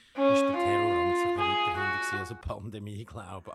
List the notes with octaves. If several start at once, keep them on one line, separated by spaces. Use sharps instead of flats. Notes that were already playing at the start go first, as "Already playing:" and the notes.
C#4
F4
G#4
F#4